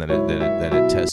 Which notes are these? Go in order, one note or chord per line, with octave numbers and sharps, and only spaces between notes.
G#2 F#3 E4 C#5
E5
B2 F#3 E4 E5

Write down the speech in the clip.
that it that it that it tests